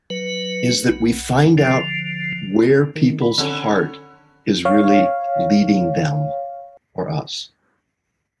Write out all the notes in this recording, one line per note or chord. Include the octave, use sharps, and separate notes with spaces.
F#3 B4
B1
D3 F3
D#3
B5
D3 C#4
C#5 F5